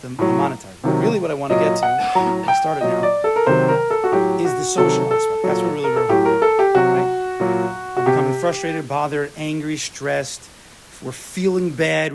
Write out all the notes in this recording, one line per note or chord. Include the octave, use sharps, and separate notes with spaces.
A2 F#3
C3 D#3 F#3
A#2 F#3 D#5
F#5
A2 F#3 A#5
G5
A#2 F#3 D#5
D5
A4
A#4
C3 D#3 F#3 C5
A#4
A4
F#4
A2 F#3 G4
F#4
C3 D#3 F#3 A4
A4
A#2 F#3
A#4
A4
A2 F#3 G4
A#4
A4
G4
C3 F#3 F#4
A#2 F#3
F#4
C3 G4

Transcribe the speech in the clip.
the, the monetary. Really, what I want to get to, I started now, is the social aspect. That's what really we're holding, right? We're becoming frustrated, bothered, angry, stressed. We're feeling bad.